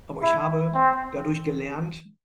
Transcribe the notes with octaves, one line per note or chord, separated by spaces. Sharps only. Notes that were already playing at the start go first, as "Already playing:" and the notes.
E4
C4